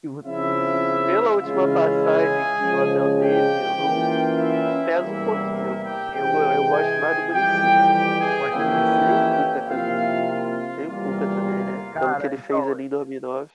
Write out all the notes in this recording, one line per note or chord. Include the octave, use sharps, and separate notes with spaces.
C#3 F3 C4 E4 F4 E5
C#3 E3 G#3 C#4 E4 F4 F5
G#4 G#5
C#3 F3 G#3
G4 G5
E3 A#3 C#4 F4
E4 E5
E2 C3 G3 A#3 E4 E5
E4 E5
G4 G5
C3 E3 G#3 G4 G5
G#4 G#5
F2 E3 G3 G4 G5
G4 G5
G#4 G#5
F2 E3 A#3 C#4 E4 G4 G5
C3 F3 A#3 E4 F4 F5
F4 F5
E2 C3 G3 A#3 F4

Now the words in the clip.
Eu, Pela última passagem que o Abel teve, eu não. Pesa um pouquinho. Eu, que eu, eu gosto mais do Muricy, né? Gosto do Muricy. Tem o Cuca também. Tem o Cuca também, né? Cara, que ele então, fez ali em 2009.